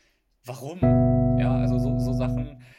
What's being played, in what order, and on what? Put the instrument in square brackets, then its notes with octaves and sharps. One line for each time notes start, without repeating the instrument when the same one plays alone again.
[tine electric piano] G1 B2 B3 E5